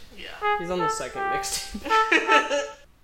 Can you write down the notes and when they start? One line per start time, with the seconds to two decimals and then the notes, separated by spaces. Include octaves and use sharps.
0.43 G#4
0.79 A4
1.16 G4
1.90 A4
2.27 A4